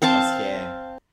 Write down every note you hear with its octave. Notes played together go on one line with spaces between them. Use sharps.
C4 C5 F5 A5